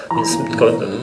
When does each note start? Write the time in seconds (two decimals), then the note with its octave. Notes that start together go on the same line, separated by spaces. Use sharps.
0.11 E3 A#5
0.31 A#3
0.51 E3